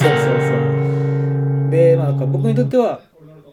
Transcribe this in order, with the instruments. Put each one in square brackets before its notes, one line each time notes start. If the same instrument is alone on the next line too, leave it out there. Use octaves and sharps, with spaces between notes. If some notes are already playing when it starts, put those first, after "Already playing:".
[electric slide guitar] C#3 F#3 G4 A4 A#4 F#5